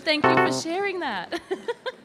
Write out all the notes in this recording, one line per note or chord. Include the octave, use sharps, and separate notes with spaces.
C3 F#4 A4
F#4 A4